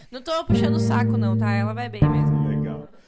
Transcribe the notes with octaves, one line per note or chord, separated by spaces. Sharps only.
A2 G3 A#3
D2 D3 A#3